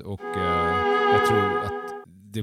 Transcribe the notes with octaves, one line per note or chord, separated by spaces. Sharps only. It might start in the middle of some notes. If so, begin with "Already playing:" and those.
B3 G#4